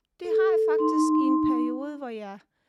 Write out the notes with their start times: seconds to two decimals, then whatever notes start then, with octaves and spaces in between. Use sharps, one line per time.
0.25 A4
0.78 D#4 C6